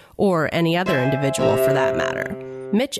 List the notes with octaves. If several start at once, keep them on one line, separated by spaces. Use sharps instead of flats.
C5 D5 E5 G#5
C3 E5 A#5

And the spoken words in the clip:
or any other individual for that matter. Mitch